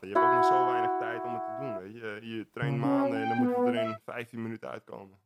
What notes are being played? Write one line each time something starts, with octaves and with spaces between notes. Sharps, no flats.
E4 F#4 F#5
C#3
C#4
G5
B3
E5